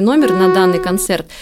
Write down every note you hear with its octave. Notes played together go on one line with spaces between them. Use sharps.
F#4